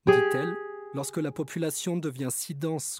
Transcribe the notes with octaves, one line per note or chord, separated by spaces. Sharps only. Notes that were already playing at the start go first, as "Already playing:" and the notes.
G4 G#4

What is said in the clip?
dit-elle, lorsque la population devient si dense